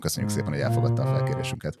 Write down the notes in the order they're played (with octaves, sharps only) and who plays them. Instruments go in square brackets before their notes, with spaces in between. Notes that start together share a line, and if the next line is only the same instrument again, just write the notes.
[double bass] G#2
A#2
C3